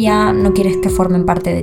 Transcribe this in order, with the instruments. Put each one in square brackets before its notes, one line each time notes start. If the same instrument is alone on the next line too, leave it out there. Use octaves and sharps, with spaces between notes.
[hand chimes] F#4